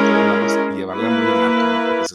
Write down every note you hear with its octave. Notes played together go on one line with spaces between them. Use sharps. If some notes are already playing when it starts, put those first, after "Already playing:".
Already playing: G#3 C#4 E4 A#4
A#3 E4 B4